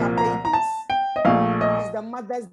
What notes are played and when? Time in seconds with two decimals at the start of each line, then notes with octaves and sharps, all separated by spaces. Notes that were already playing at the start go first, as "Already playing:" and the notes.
Already playing: C2 A#2 F3 A#3
0.18 A#5
0.45 A#5
0.53 A5
0.90 G5
1.16 D#5
1.25 A#1 A#2 A3 F5
1.61 D#5